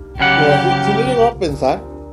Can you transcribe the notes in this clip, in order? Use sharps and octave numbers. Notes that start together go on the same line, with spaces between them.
F#2 C#3 G4 F#5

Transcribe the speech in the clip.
Mira, sí, sí lo llegado a pensar.